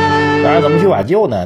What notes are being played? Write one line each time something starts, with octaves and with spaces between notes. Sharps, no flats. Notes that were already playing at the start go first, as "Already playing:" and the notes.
Already playing: G2 D3 F#3 A4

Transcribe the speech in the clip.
当然，怎么去挽救呢？